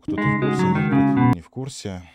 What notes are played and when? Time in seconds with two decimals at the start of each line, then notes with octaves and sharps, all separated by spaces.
0.08 D#4
0.18 G#3
0.25 C#3
0.42 G#3 F#4
0.58 F#3 G#3
0.75 D#3 G#3
0.92 C#3 C#4
1.08 F#4
1.17 B2